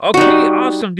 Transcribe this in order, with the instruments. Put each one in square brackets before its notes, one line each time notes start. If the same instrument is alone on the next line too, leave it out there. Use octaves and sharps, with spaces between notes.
[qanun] F#4
D#4
G3